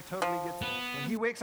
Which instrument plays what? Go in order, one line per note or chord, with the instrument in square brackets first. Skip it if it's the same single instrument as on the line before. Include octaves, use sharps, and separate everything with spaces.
[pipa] F3
[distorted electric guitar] B3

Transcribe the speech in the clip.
totally gets this. When he wakes